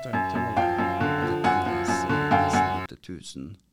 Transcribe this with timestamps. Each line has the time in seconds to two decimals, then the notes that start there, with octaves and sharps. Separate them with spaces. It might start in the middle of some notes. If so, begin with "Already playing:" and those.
Already playing: E5
0.13 F#2
0.35 F#2
0.56 F3 F5 G5
0.78 F#2
1.01 D3
1.22 F3
1.44 F#2 F#5 G#5
1.66 F3
1.88 F#2
2.09 D3
2.31 F#2 F5 G5
2.53 F#2 F#5 G#5